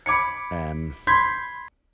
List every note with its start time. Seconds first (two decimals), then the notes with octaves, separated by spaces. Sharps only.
0.06 B5 D6 G#6 C#7
1.07 B5 C6 G6 G#6 B6